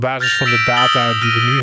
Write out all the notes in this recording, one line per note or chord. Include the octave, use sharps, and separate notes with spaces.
F6 G6 A6 A#6 F7
E6 B6 D7 E7
D#6 E6 A6 F#7 G7
F6 A#6 D#7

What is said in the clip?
basis van de data die we nu